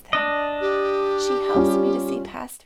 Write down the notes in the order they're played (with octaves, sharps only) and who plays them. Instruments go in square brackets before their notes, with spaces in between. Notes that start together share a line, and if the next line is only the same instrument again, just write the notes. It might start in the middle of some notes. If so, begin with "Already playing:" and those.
[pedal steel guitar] D4 D#5
[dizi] G4
[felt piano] G3 C#4 F4